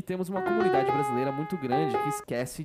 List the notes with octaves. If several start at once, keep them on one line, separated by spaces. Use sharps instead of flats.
F#4
F4
F#4
G4
G#4
G4
G#4